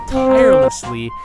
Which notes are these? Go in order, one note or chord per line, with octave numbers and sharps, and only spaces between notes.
C4